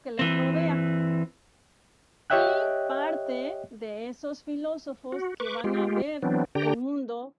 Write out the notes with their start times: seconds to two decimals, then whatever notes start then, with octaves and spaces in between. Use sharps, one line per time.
0.19 E3 C4
2.30 G4 C#5 D#5 E5 G5 F#6
5.12 F#4
5.40 B4 C#6 D6
5.64 G#3 F4 G4
6.22 E3 F#3 B3 C4 D4
6.55 D3 D4 G4 G5 A#5